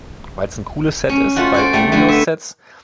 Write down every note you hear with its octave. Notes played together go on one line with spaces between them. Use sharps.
C#4
A3 F4 F#4
F#4 C5 D5
G3 A3
D3 A3
B3 E5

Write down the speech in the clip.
Weil es ein cooles Set ist, weil Junior-Sets,